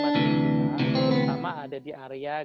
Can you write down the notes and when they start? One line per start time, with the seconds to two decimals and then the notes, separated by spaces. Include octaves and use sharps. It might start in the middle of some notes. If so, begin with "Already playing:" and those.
Already playing: D4
0.15 D2 C3 E3
0.79 D2 C3 E3
0.95 C4
1.11 B3